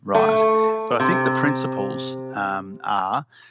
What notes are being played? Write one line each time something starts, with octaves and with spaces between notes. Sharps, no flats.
A3
C3